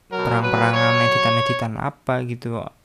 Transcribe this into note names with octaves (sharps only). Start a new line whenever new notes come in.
B2 F#3 A#4
B2 F#3 B4
B2 F#3 C#5
F#3